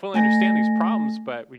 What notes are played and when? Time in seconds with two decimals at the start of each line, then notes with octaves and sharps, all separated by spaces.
0.14 A3 G#5 A#6